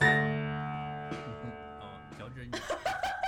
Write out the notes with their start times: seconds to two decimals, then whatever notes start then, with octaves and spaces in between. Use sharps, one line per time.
0.01 D2 A6 A#6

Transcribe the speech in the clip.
哦哦，脚趾你